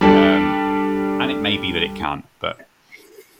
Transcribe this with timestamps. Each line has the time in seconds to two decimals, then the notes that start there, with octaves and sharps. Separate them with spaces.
0.01 G3 D4 A4